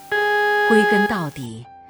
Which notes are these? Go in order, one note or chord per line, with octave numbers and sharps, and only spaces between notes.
G#4